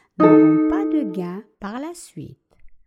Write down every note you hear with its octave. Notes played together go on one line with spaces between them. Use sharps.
D#4 A4